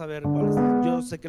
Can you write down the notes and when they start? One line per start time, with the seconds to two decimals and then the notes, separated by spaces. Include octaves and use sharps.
0.24 D3
0.41 G#3
0.57 B3